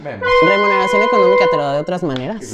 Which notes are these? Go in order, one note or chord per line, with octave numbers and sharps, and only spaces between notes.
B4 C6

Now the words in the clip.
Vemos. Remuneración económica te lo da de otras maneras.